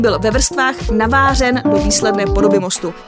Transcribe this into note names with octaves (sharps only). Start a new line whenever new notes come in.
A#5
F4
A#4
G5
D4
G4
D4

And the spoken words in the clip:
byl ve vrstvách navářen do výsledné podoby mostu.